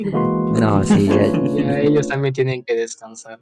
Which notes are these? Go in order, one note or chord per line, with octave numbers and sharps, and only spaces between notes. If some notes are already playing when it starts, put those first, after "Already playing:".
E3 G#3 A#3 F#4 B4 C6
A3 C#4 D4 F4 B4 C#5